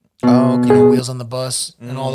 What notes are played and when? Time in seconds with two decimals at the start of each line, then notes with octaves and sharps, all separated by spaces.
0.23 B2
0.70 G#4